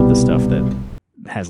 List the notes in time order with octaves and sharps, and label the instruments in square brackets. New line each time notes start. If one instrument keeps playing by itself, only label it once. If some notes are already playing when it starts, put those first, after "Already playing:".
Already playing: [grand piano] C2 B2 G3 B3